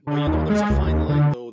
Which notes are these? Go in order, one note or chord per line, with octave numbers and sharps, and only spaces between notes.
D3
D#2
G#3
C#2
D#2
D3